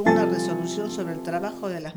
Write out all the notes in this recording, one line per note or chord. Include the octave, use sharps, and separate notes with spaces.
C3 F3 G3 A4 G#5 A6